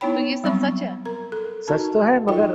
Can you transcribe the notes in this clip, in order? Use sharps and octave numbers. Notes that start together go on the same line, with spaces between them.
B3 D#4 E4 C#5 G5 B5
F#3 G3 B3 C4 B5 C#6
A#4 A#5
A4
D#4 F#4 A#4 A5 A#5
F3 D#4 F4 A4 D#5 G5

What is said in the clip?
तो ये सब सच है? सच तो है मगर